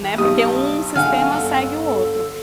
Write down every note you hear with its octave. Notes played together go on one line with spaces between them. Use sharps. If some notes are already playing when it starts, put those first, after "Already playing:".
B1 G4 D#6
D3 F5 F#5 G#5
G1 A4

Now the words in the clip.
né? Porque um sistema segue o outro.